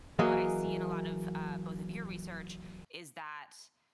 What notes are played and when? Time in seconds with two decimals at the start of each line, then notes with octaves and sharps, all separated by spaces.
0.19 E3 F#3 A#3 G#4 D#5